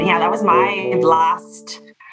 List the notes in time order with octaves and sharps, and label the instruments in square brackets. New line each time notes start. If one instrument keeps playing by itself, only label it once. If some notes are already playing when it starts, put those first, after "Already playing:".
Already playing: [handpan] A3 D4 A4 D5
[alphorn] B2
B2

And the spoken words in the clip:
Yeah, that was my last